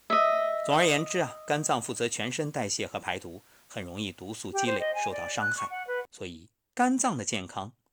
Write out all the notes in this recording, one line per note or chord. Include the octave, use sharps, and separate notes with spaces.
D#5 E5
G4
C5
D#5
G#5
D5
F#6
C#6
F#5
B4